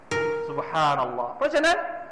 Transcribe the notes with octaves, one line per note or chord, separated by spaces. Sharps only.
A#4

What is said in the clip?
สุบฮานัลลอฮ์เพราะฉะนั้น